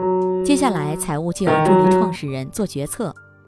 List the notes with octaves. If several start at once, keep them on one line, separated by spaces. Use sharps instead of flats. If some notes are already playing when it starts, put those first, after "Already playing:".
Already playing: F#3
D#3
F#3
F#3